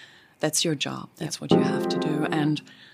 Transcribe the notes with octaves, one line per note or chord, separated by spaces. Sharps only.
F3 F#3 G#3 C4 G4 A4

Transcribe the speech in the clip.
That's your job. That's what you have to do. And